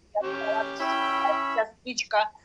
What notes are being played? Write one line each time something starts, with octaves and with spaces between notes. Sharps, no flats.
C#4 G4
C#4 E4 C#5 E5 G5 B5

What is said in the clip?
Я така рада, що ця, ця стрічка